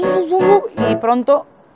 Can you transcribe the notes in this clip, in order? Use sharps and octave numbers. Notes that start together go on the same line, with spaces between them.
D#3 F#3 B3 D4
D#3 F#3 B3 D4
A2 E3 G#3 B3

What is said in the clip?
y pronto